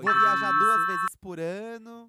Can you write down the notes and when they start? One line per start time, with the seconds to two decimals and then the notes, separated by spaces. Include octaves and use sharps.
0.06 C#6 E6 G6 A6